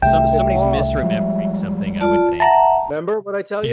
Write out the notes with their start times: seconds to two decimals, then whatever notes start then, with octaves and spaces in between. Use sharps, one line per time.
0.02 C2 C3 A3 E5 G5
1.03 F3 G3 G#3
2.01 F4 D5 A5
2.40 E5 F#5 A5 A#5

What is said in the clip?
Some somebody's off. misremembering something. I would think. Remember what I tell you?